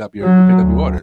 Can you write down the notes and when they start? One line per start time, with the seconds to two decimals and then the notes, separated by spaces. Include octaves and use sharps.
0.21 F#3
0.61 D2